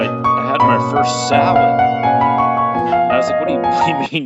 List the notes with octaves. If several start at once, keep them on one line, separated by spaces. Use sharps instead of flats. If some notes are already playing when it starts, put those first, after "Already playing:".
Already playing: B2 A#3 C#4 D#6
C#6
B2 A#3 C#4 B5
F#5
B2 A#3 C#4 F5
F5
F#5
B2 A#3 C#4 G#5
B5
C#6
C#6
F3 B3 G#5
F5
D#5
D#5
F3 B3 C#5
G#5
A#5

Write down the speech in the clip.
I I had my first salad, and I was like, "What do you what do you mean